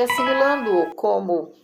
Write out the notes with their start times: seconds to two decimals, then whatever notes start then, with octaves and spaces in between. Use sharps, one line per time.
0.10 B5
0.18 E5
0.26 G#5